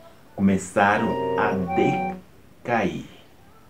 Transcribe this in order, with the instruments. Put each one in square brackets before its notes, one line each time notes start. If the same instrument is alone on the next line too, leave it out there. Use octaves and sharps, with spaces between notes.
[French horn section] F#2 C3 A#4 [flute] A#5
[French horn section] E2 F#3 [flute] G5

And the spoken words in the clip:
começaram a decair